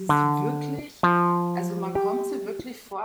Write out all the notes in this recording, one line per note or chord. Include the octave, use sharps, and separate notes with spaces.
D3
F3
G4